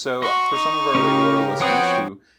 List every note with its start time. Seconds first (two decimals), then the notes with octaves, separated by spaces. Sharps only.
0.22 F#4 D#5 C6 C#6
0.53 D#4
0.95 C#3 C#4 F4 G4 A#4
1.60 F3 B3 C4 F#4 C#5 F#5 G5 D#6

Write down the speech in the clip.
So, for some of our regular listeners who